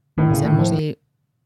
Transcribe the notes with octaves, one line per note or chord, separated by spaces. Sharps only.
A2 D#3
C#3
A2 D#3
F3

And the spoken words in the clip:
semmoisia